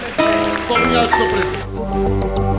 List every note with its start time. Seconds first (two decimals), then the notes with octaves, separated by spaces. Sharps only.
0.18 G#2 E4 D#5
0.75 E2 E6 C7 D7
1.11 F#4 A5 A6 A#6